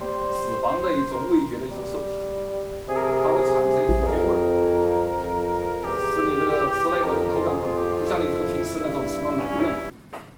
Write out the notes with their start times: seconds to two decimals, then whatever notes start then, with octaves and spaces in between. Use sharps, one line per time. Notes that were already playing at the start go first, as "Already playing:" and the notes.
Already playing: G3 C5
1.11 A#4
1.71 G3
2.89 C3 G#4
2.96 A#4
3.04 G#4
3.12 A#4
3.20 G#4
3.27 A#4
3.35 G#4
3.48 G#4
4.02 E2
4.07 F2 A#4
5.25 F2
5.84 E2 G4
7.03 F2 A#4
7.17 A#4
7.32 F4
7.47 G#4
7.62 F2 F4
7.77 G4
7.92 F4
8.06 E4
8.81 G2
9.40 C#4
9.60 E4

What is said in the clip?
脂肪的一种味觉的一种受体，它会产生一种鲜味儿，使你这个吃了以后这个口感很好，就像你这个平时那种吃的奶油一样的。